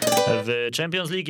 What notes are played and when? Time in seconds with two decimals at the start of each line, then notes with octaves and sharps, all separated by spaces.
0.02 D#5
0.07 D5
0.12 G5
0.17 B4